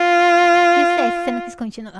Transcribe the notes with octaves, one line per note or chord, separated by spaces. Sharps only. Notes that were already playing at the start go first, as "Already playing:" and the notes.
Already playing: F4